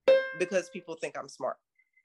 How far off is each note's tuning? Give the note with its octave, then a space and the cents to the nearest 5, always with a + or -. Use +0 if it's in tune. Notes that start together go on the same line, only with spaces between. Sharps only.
C5 +15